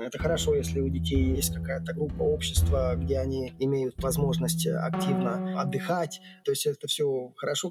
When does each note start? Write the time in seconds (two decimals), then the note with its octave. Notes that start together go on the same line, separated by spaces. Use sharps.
0.20 E2
1.15 E2
2.09 E2
2.56 E2
3.98 E3
4.93 F#3